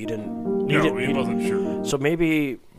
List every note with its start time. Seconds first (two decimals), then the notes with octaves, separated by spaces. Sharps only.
0.05 D#4
0.24 A#3
0.45 G3
0.65 G3
0.85 D#4
1.05 A#3
1.24 G3
1.44 G3
1.65 D#4